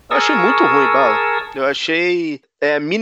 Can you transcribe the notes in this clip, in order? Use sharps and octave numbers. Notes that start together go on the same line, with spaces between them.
G#4 A#4 A5 C#6 D#6 E6